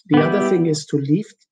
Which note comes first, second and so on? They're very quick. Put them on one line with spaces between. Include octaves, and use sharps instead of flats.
B3 G4 G3 E4